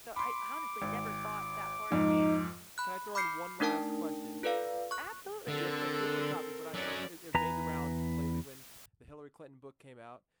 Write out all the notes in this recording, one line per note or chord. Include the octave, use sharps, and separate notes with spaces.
B5 C6 D6
G#1
F2 G#2 D#4
B5 F#6
B5 D6 F6 G6 C7 C#7
A3 D4 D#4 A#4 G5 A5
F4 A4 B4 D5 F5
C#6 F#6
D3 C4 A4 A#4
F#3 C#4 D5
E2 B4 G#5 A#5